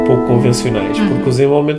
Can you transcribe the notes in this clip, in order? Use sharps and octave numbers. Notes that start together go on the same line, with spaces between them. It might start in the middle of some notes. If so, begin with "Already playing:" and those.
Already playing: B3 E4 A4 E5 A5
G#3
D4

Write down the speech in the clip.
pouco convencionais uhum. porque o desenvolvimento